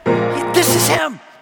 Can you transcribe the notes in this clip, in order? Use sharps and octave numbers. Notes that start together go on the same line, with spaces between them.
A#1 A#2 F3 G#3 C4 A#4 A#5
A#1 A#2 F3 G#3 C4